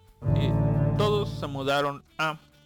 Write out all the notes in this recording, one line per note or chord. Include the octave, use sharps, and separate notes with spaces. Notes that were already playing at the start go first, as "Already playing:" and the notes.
A1 D3